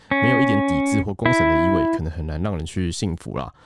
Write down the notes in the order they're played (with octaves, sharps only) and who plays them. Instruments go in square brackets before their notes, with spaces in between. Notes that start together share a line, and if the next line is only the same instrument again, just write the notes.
[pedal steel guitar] C#4
E4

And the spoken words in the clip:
没有一点抵制或公审的意味，可能很难让人去信服啦。